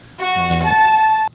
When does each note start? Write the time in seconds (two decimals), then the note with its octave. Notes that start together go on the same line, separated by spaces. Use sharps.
0.19 F#4
0.64 A5